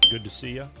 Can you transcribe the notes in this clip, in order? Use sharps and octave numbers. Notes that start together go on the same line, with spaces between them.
G7